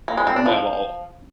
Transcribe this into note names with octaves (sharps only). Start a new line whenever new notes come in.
A#3
G#3
C4
D4
F3